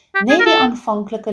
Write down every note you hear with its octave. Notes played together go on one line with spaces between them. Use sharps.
G4
G#4
A#4
A4